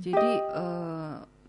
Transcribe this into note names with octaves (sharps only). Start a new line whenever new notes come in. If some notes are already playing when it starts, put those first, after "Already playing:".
G4 D#5